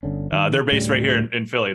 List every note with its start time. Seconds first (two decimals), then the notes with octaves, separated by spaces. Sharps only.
0.03 G1 D3 C#4
0.32 D#3
0.72 D2 A2 G3 C#4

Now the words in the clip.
Uh, they're based right here in, in, Philly.